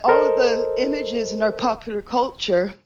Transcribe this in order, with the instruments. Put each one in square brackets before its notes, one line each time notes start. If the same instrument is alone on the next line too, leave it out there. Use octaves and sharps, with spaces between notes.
[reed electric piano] A4 A#4 C5 D#5